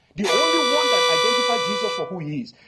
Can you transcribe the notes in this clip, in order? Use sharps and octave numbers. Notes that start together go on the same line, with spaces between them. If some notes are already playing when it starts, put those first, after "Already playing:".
B4 D6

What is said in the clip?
The only one that identified Jesus for who he is.